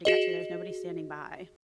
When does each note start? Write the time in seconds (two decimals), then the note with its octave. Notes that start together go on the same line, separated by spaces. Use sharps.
0.05 F#4 G#4 D#5